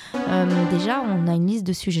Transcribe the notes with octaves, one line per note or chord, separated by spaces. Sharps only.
B3 C#4
C4 D4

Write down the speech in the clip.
Euh, déjà, on a une liste de sujets.